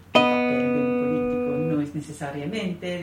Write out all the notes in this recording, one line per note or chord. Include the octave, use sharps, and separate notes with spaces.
B3 D#5